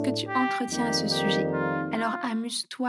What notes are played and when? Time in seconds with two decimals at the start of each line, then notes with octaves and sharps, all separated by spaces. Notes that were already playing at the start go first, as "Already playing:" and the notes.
Already playing: A2 A3 D4
0.27 G4
0.69 F2 D#3 G3 A#3 D#4 G4
1.11 G4
1.53 F4
1.95 F4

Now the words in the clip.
que tu entretiens à ce sujet. Alors amuse-toi